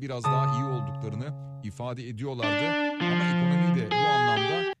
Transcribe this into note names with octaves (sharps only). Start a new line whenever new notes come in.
C#3 A5 D#6
D4
F3
G#4
G4